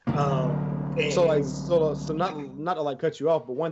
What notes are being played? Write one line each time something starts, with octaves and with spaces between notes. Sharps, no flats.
C2 D3 F#3 A#3